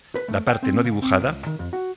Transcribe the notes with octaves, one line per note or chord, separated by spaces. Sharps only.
B4
A3
G5
C4
C#3
C4
C#2
D#3
F2
F#4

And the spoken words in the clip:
la parte no dibujada